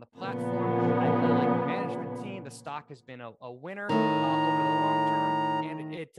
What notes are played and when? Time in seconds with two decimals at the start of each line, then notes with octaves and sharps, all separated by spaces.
0.18 A#2 C#3 F3 B3
3.89 A2 D#3 A3 A#5